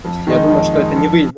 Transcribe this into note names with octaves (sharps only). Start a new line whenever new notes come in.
F2
D#3 G#3 D#4
F2
D#3 G#3 D#4
F2